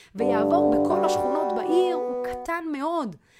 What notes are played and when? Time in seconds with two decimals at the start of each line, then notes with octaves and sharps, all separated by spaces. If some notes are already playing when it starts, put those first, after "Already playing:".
0.19 G2 D3
0.57 D3
0.90 G3 F#4
1.69 B3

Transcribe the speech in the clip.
ויעבור בכל השכונות בעיר הוא קטן מאוד.